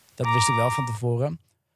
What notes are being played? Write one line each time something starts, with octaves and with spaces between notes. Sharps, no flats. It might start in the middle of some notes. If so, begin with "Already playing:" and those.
A#5 D6